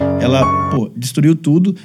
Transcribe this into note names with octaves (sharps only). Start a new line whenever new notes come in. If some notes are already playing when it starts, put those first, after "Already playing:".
Already playing: F#2 C#3 D5
C#6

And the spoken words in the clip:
ela, pô, destruiu tudo.